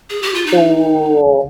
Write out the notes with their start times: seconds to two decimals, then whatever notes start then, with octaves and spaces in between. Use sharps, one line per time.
0.10 G#4
0.22 G4
0.34 F4
0.46 D#4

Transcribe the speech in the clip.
do